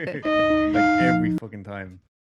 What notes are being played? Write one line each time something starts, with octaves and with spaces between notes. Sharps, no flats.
D#4 D#5
D#4
D#4 F5
F3